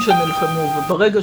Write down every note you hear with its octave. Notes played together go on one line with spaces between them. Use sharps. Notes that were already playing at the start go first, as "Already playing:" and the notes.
Already playing: D#6
G5